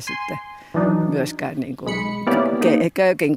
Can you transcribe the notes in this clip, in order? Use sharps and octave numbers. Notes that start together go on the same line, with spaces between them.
G#5 C6
E3 F#3 D4 D#4
B1 G#3 B5 C#7
A#3 B3 C#4 E4 G4 D5
A#3 D#4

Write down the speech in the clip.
sitten myöskään niin kuin köykin